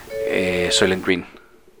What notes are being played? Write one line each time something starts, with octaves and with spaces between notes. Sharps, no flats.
A4 C#5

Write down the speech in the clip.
eh, Soylent Green.